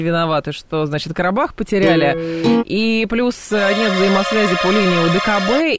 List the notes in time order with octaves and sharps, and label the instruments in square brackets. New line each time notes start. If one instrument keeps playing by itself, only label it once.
[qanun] E3 C#6
A#3 C#4
[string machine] C#5 D#5 F5 C6 D#6 A6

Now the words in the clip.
виноваты, что, значит, Карабах потеряли, и плюс э, нет взаимосвязи по линии УДКБ,